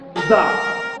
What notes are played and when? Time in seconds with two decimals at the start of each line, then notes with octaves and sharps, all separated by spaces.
0.15 A#4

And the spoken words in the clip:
за